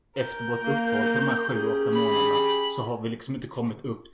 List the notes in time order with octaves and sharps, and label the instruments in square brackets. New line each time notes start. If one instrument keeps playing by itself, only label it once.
[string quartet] A#4 G6
[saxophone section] A#3
C#4 G4 G#4
[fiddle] B5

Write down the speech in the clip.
efter vårt uppehåll på de här 7-8 månaderna Så har vi liksom inte kommit upp